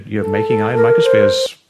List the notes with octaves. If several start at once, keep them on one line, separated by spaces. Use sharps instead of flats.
A4
A4
A#4
C5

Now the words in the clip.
you're making iron microspheres